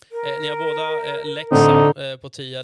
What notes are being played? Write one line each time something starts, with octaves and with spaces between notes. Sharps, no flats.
A#4
A2 D3 C4 D#4